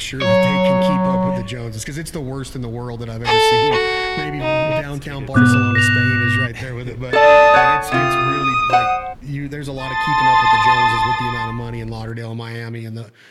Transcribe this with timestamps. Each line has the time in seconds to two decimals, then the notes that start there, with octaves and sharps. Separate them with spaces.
0.22 F#3 C#5
3.25 A4
3.73 F#4
4.40 D#4
5.34 G#2 B2 B3 D6 F#6
5.54 E7
5.75 A#6 F7
7.13 A4 D5 A5 D#6
7.54 C#5 F#5
7.92 C3 F4 D#6
8.70 C5 F#5
9.82 A5 C6 D#6 A6